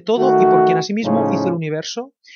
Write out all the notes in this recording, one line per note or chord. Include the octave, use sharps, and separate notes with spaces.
D#3 A3 F#4
A2 C#3 F3 C#4 D#4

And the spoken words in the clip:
todo y por quien asimismo hizo el universo,